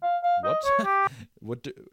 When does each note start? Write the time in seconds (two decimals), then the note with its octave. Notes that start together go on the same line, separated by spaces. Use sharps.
0.03 F5
0.23 F5
0.44 D#5
0.64 C#5
0.85 G4